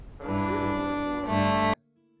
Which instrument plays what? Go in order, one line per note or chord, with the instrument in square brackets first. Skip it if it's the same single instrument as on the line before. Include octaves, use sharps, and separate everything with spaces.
[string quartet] G2 E3 D4
G2 D3 A3